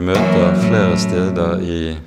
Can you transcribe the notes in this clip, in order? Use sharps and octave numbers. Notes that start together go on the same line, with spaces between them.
F#2 E3 F#3 A#3
A2